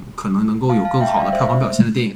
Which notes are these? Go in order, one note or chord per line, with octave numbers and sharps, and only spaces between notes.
F5 A5
F5 A5
E5 G5
D5 F5
C5 E5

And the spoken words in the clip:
可能能够有更好的票房表现的电影。